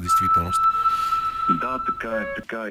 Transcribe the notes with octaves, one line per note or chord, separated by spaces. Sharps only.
E6
C#5